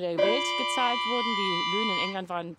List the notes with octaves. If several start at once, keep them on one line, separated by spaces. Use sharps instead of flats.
F4 D5 B5 C6 D6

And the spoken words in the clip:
der Welt gezahlt wurden. Die Löhne in England waren